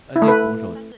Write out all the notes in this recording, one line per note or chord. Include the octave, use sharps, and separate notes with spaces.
E4
A3
B4